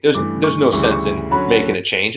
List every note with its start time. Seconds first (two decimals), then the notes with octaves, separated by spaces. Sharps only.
0.14 G2 E3 A3 D6
0.44 C#6
0.72 D2 C#3 E3 G3 C#6
0.82 D6
0.91 C#6
1.31 D3 F#3 C#4 F#4 B5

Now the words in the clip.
There's, there's no sense in making a change.